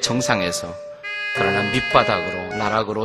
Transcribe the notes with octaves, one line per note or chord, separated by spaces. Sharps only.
D5
G#4
C3 A#3
G#3
F#5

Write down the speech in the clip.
정상에서 그러나 밑바닥으로 나락으로